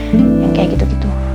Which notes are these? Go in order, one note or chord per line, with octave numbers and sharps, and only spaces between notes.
E3